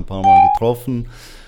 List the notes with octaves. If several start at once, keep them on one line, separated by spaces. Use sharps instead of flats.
G5
G#5